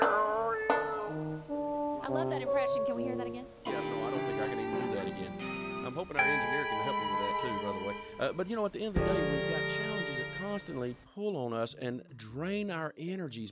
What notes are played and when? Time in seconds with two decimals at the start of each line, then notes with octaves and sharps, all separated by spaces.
0.02 D4
0.70 D4
1.08 D#3
1.50 D4
2.09 C3
2.47 C#5
2.95 A#2
3.67 D#3 A3 D4 F4 G4 B5
4.15 C#3 E3 E4
4.73 A#2 F3 G3
5.41 C3 D#6
6.19 G#3 A4 G5 G#5 B5
8.96 D3 F3 G#3 G4 A4 A#4 D5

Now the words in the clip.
I love that impression. Can we hear that again? Yeah, no, I don't think I can even do that again. I'm hoping our engineer can help me with that too, by the way. Uh, but you know, at the end of the day, we've got challenges that constantly pull on us and drain our energies.